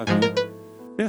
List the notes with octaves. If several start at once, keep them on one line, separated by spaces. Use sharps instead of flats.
G#2 F3 G#3 G#5
A#4
B4